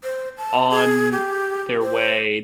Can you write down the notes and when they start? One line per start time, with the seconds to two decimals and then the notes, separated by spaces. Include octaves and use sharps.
0.03 C5
0.38 A5
0.70 G#4
1.12 G4
1.82 C5